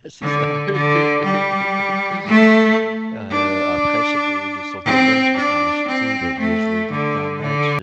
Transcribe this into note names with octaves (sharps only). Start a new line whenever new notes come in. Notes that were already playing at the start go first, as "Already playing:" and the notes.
D3
D3
G3
A3
D4
C4
D4
C4
A3
D3
D3